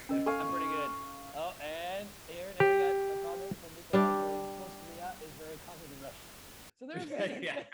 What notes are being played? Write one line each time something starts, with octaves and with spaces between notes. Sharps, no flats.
C#4 A#4 D#5
A4 F5 G#5 C#6
G4
G3 D4 G4